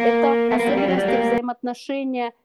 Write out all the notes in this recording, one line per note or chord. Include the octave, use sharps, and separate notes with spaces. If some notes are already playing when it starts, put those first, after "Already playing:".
Already playing: A#3
B3
A#3
G3
G3
F#3
G3
A#3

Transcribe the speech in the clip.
Это особенности взаимоотношения